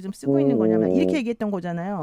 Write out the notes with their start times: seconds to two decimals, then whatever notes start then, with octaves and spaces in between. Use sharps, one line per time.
0.26 C#3
0.56 A2
0.84 F#2